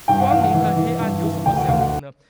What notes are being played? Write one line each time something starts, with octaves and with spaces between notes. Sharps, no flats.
G2 G5
F#5
E3 F5
F#5
E3
E3
G2
E3
D2 G5
F#5
D2 F5
F#5